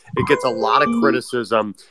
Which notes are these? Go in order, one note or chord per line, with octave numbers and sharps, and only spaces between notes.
C6
B4
C5
G#4
D6
A#3
E4